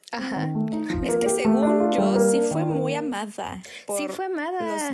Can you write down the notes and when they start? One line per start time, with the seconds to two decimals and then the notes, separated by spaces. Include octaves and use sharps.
0.18 C4
0.36 D#3
0.55 A3
0.73 D#4
0.90 F3
1.09 A#3
1.26 G4
1.45 A3
1.63 D4
1.80 F4
1.98 G3
2.15 A#3
2.34 D4
2.51 D#3
2.70 A#3